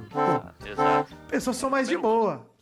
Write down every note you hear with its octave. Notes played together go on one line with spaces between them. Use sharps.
D3 C4 A4
D3 C4 A4